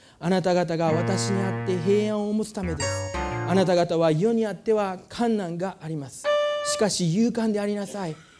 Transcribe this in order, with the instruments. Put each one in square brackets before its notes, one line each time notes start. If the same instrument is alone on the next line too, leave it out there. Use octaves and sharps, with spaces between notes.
[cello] A#2
[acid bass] E2
[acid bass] G2 [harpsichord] C#5 A#5
[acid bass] C2 [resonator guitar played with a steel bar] D3 F3
[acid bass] A#2
[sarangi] D5